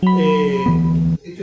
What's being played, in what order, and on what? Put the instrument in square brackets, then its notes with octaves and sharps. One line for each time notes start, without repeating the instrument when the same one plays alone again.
[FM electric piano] F#3 B5
[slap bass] D2 E3 B3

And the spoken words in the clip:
Eh, esto